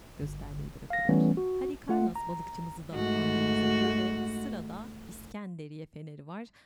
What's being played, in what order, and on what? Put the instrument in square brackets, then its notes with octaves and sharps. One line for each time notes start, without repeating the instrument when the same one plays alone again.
[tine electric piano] G1
F5 A#6
E3 G3 A3 B3 C#4
F#4
A3 F4 F#5
A#5
[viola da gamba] G#2 A3 F#4